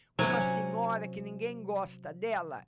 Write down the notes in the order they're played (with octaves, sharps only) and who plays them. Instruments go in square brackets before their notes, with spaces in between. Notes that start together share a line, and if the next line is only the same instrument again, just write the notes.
[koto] C3 F#3 C#4 C#5 F#5 G#5